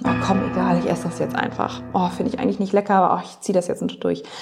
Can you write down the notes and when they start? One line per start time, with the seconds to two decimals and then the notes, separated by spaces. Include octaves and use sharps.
0.05 A#1 E2 B3 D6 G#6 D#7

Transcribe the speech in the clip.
Oh, komm, egal, ich esse das jetzt einfach. Oh, finde ich eigentlich nicht lecker, aber oh, ich ziehe das jetzt durch.